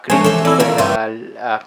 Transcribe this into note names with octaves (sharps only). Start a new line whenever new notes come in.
F3 G#3 A3 C#4 D4 C5 C#5 G#5
E3 A4 E5
A3 C4 E4 D5 E6
F2 D#3 A#3
G2 A3 G4 E5 C6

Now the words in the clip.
Christopher, a